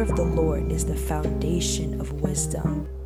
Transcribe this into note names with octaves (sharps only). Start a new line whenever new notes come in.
E1 A#1 D3
C3 G#3
F#3
D#3
D#3 G3 G#3 D4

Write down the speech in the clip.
of the Lord is the foundation of wisdom